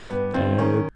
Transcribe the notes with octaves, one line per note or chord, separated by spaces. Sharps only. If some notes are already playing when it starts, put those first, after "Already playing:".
G2 B3
G2 C4
D#3 C#4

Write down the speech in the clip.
E,